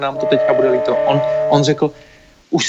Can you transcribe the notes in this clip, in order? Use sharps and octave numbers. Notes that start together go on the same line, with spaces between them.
D3 D#5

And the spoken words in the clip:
nám to teďka bude líto. On, on řekl, už